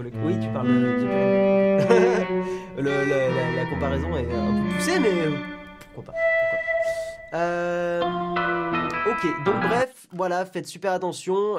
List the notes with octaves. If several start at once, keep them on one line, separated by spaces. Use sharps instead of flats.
A2
B3
G3
F#3
G4
E3 A#4
E2
G#3 F4
F#3 D4
E5
F4
F4 B4 D5 E5
E2 E3 A4 D#5
E4
B1 A#2 G3
B1 F3 G#4 B4 G#5